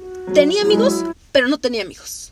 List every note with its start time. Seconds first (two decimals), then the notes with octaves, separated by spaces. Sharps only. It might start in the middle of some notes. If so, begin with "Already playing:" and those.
Already playing: F#4
0.27 F#3
0.56 F#4
0.62 F#3 E4
0.69 G#3
0.77 F#3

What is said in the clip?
tenía amigos, pero no tenía amigos.